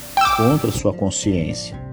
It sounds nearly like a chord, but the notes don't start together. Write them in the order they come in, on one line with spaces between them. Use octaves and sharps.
G5 E6 D6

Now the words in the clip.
contra sua consciência,